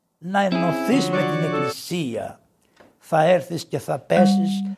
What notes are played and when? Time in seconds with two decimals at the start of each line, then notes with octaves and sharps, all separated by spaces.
0.52 C4 C#4 E4 G#4
0.92 D3 F3 F#3
1.12 F#4 C#5 D5
1.52 A4
4.17 G3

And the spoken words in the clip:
να ενωθείς με την Εκκλησία θα έρθεις και θα πέσεις